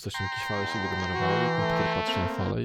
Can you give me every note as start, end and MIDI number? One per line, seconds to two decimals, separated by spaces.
0.14 1.93 79
0.14 1.93 82
0.14 1.93 84
0.56 1.06 40
1.12 2.05 52
1.12 1.51 66
1.60 2.40 57
2.07 2.51 58
2.07 2.51 60